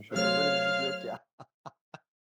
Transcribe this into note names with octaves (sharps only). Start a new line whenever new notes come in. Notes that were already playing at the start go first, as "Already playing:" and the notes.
F#3 A3 C5 C#5 F5 F6